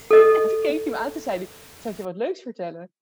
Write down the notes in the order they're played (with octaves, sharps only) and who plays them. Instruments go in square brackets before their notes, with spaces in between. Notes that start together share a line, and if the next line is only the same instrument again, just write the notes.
[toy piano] A4 D#5